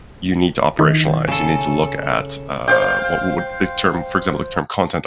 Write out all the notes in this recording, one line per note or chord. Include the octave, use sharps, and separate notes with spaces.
D#3
C#3 A4
C5 F5 G5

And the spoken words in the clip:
you need to operationalize. You need to look at uh, what would the term, for example, the term content